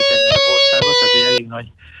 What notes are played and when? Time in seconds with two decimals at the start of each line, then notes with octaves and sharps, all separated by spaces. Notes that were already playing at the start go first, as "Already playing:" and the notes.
Already playing: C#5
0.32 D#5
0.36 C#5
0.82 B4